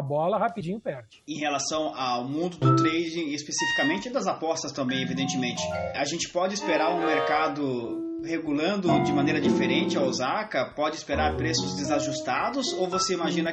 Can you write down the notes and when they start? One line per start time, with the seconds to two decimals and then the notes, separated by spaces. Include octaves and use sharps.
2.62 C3 E4 E6
3.59 A#5
4.89 E3 F#3
5.16 F#5 C6
5.55 F2 G#2 D#5 F5
5.71 C5 C#5 E5 F5 G5 F6
6.59 D4 D#4 G#4 A5 A#5
6.98 A#4 C#5 D#5 F5 G5
7.84 E4
8.86 F#1 C#2 F5 F#5 B5
9.42 A#2 E3 F#3 A3 C4
11.13 D#2
11.34 B2
11.57 F#2
11.83 D#4
12.35 B6
12.67 F4
12.92 E6
13.22 F3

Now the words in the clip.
bola rapidinho perde. Em relação ao mundo do trading, especificamente das apostas também, evidentemente, a gente pode esperar um mercado regulando de maneira diferente a Osaka? Pode esperar preços desajustados? Ou você imagina